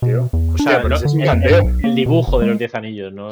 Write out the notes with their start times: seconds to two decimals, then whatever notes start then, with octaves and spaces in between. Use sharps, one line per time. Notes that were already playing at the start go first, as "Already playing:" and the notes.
0.02 B2
0.33 E2
0.59 D4
0.84 D#2
1.05 D3
1.32 F2
1.50 G2
1.64 B1
1.84 A#3
2.06 B2
2.28 F#1
2.42 G#3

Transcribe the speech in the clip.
tío. O sea, pero lo- ese es un el, canteo. el- el dibujo de los 10 anillos, ¿no?